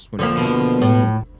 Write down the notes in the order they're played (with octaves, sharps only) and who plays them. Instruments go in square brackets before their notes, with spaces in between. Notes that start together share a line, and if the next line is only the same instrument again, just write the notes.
[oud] D3 F3 A#3
[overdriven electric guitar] B2
[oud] A2